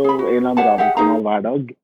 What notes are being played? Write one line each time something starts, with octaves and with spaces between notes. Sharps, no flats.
G#4 B5
F#4
G4 C#5 F#5 A5
G4 G#4 E5 F#5
D#4 G#4 F5 A#5